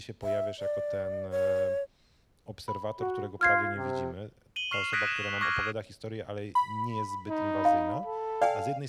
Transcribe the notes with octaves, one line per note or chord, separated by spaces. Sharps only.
E5
D5
C#5
B5
F#4
F4 F6 G#6 C7
C3
D#7 F#7 G7
C#6 F6 C7 E7 F7
D#6 F#6 G#6 A#6 B6 D7
E7
C#6 D6 F6 G#6 A#6 B6
B5
D#4
F5
A4
D5 F5 G5 G#5